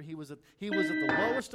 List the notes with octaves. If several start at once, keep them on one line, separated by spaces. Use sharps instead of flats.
D#4 G6 B6
A6